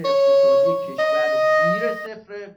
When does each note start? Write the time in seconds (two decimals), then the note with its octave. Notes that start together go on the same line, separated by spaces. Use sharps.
0.04 C#5
0.98 D#5